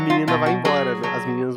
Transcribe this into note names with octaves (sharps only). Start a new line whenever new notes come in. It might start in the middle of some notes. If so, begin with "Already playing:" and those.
Already playing: F#3
F4
B2 F4
F#4
F#3 G#4
F#3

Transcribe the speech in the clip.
menina vai embora, né? As meninas